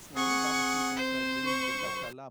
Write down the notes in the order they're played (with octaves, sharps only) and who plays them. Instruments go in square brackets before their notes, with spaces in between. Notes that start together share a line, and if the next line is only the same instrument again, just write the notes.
[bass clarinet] C4 [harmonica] G#4 F#5 [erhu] C#6
[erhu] C5
[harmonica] C#6